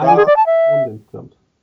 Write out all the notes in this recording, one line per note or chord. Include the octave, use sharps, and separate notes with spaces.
G#5
G#4
D5
A5
E5